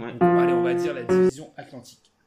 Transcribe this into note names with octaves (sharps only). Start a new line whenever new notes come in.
F3
F#3